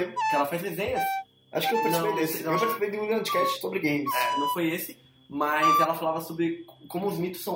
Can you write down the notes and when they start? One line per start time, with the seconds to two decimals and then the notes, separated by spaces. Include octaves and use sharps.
0.17 B5
0.21 A5
0.95 G5
1.64 G5
1.73 A5
2.51 C#6
3.29 D6
3.34 C#6
4.06 C#6
4.11 B5
5.62 D6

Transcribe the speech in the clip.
que ela faz resenhas. Acho que eu participei Não, desse. não, eu participei de um podcast sobre games. É, não foi esse, mas ela falava sobre como os mitos são.